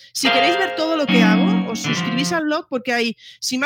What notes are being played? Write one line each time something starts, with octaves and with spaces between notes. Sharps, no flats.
G#4 A#4 C5 F5
F#3 A#3 C#4 D#4
D3 E3 G3
F3